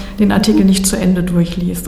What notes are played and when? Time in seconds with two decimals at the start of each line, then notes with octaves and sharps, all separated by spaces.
0.18 G#3
0.36 A3
0.52 D#4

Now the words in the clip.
den Artikel nicht zu Ende durchliest.